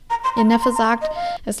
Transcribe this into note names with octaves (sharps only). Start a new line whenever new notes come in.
A#5
C6
A#5
A#5
C6
A#5
D#5
F5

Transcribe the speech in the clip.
Ihr Neffe sagt, es